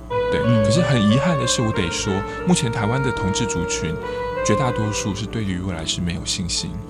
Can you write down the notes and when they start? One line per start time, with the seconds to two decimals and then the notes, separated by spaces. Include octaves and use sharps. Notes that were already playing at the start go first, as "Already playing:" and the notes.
0.11 B4
0.43 C#5
0.76 D5
1.09 C#5
1.41 C5
1.74 A#4
2.06 A4
2.40 A#4
4.03 B4
4.35 C5
4.68 B4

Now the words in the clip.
对，嗯可是很遗憾的是，我得说，目前台湾的同志族群绝大多数是对于未来是没有信心，